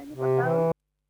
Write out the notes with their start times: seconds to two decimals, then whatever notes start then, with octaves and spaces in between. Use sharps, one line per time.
0.14 C3
0.42 E3